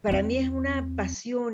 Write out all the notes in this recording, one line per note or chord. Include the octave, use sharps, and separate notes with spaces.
E2 C4